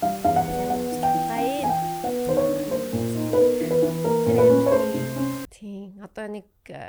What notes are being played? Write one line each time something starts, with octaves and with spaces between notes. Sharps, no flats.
G3 F5
E2 F5
F#5
B3
B3 F#5
E3
G5
E4
C#4 G5
E3
G#5
G5
F4
B3 F#5
D#3 C5
C#5
D4
A#3 C5
A#2
D#4
B4
B3 A#4
E3
B4
E3
A#3 A#4
A#2
B4
C#4
C#5
A3 C5
C3
C#4